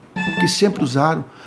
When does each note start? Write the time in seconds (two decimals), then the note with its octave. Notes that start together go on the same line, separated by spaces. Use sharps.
0.16 D3 F#3 A5
0.27 E3 G3
0.37 F#3 A3
0.73 B3
0.79 F#3 A3